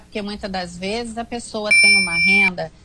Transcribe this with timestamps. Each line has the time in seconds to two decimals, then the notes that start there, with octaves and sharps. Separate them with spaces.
1.71 D7